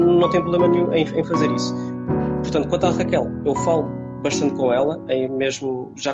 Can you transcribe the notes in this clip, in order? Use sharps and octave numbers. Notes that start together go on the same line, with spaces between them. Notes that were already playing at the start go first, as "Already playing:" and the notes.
Already playing: E2 D3 G#3 B3 E6
C#6
B2 G#3 C#4 B5
B2 F#3 B3 D4 C#6
D2 D3 F#3 B3
E2 B2 G#3 B3
B2 F#3 C#4 B5
A2 F#3 C#4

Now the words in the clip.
não tem problema nenhum em, em, fazer isso. Portanto, quanto à Raquel, eu falo bastante com ela, mesmo já